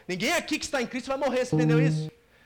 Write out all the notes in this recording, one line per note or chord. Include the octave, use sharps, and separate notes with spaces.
D#3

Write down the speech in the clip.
Ninguém aqui que está em Cristo vai morrer, você entendeu isso?